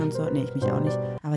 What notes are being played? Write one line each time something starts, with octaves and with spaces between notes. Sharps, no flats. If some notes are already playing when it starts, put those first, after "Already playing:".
Already playing: B2 G3 A#4
C5
B4
B2 G3 C5
D5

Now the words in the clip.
und so. Nee, ich mich auch nicht. Aber